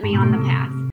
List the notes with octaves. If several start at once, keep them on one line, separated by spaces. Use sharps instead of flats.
G#2
B2
A3
C3